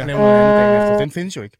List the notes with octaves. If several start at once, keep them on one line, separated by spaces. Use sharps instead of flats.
G#3